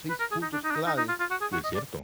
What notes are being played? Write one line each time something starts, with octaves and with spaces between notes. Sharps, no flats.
B4
A#4
G#4
D#4
D4
D#4
D4
D#4
D#4
D#4
F4
F4
F#4
G#4
F#4
D#5
D5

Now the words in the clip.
seis puntos claves Sí, es cierto.